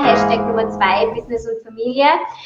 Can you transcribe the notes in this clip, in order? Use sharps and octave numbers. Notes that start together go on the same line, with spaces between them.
G#2 E3 A#3 D#4 G#4 F5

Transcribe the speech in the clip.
Hashtag Nummer zwei, Business und Familie.